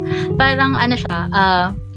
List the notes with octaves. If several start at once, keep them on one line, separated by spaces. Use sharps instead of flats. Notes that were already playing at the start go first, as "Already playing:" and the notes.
Already playing: G2 D#3 E4 F#4
F#4
G2 D3 F3 G#4
F#2 C#3 F3